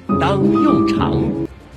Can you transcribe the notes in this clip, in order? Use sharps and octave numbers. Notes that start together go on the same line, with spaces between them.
F2 C#3 F3 D#6
A1 G#2 E3 G3
D#6
A1 G#2 E3 G3 D6
E1 D2 C#3 E3
C#3 E3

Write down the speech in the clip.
当用长，